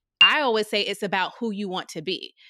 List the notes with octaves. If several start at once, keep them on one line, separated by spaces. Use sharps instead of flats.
F7